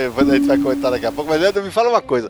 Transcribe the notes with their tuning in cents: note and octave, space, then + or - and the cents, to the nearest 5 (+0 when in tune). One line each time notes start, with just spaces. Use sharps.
C#4 +40